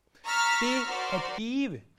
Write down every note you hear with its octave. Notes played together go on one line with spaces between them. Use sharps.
A#5 C#6 E6 F6 A6 B6
F#4 A#4 C5 D5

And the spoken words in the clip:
Det at give,